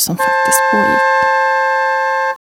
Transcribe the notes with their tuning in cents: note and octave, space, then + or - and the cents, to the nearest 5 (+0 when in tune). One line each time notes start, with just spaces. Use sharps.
C5 +25 A5 +0